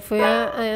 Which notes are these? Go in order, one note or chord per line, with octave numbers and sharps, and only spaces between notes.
B4 D5 G#5